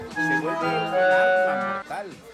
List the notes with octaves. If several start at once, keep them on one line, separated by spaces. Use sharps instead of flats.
E3 D#4 G#5
E4 D#5
G#2 E3 E4 G5 D#6 F6
C#5 F#5
G3